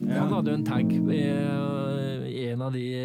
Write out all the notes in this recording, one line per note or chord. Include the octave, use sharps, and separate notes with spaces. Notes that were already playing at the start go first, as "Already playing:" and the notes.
Already playing: D3 G3 A#3 D4 F4
A#2 A3 D#4
A#2 F3 A3 C4 D#4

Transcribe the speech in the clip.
Han hadde jo en tag i, i en av de